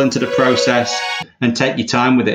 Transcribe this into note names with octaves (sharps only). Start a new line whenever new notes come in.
B4 C#5
F#5 G#5 A#5 C#6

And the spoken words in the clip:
into the process, and take your time with it.